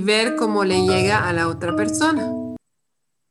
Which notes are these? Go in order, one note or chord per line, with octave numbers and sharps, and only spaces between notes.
D#4 D#5 G6
F#2 A#2 D4 F#5
A2 C3 D#5 F#5 E6 F6
D#4 D#5
B3 A4 E5